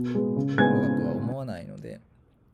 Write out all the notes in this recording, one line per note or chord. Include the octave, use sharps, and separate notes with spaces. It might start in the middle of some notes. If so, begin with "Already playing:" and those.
Already playing: B2
G#3 B3
C#3
G#3 B3 G#5 G#6